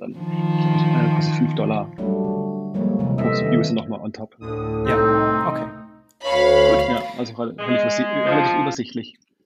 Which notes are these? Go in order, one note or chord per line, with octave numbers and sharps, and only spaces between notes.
D#3 F3
F#3 G3 A3 D4
D3
F3 G3 G#3 A#3 C#5
C3 E3
A3 C4 C5 D#5 E5
D#3 A3 C#4
D2 A2 D3 D#6
C2 A3 C4 D#4
D2 C#5 F5 B5
G#3
F3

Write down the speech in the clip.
dann, glaube ich, äh, kostet 5 Dollar pro User nochmal on top. Ja, okay. Gut. Ja, also relativ, relativ übersichtlich.